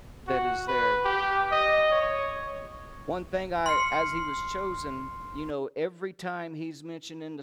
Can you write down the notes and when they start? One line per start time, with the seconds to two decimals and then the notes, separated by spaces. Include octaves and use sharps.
0.27 F#4
0.68 B4
1.05 G4
1.52 D#5
1.91 C#5
3.66 C6 F6 C7 C#7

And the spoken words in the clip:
that is there. One thing I, as he was chosen, you know, every time he's mentioned in the